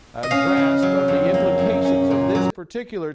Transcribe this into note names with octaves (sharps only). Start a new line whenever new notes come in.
D#5
C#4 F5
C#3
F#3
F2
A#3
F#2
C#4
A#2
F#3